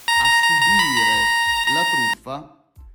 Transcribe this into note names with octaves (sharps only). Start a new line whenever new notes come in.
A#5
A#5
A#5
A#5
B5
A#5
A#5